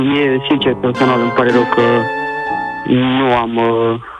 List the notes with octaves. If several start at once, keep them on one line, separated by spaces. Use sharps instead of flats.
C#3
G1 G3
C#3 A#3 C5 F5 C6 G6
D3 B3 C4 A4 A5
C#4 C5 C#5 A6
B1 G#5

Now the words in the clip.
Mie, sincer, personal, îmi pare rău că nu am uh,